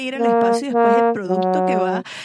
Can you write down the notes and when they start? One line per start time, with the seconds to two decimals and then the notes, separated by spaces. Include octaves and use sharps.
0.17 A#3
0.72 A#3
1.26 F#3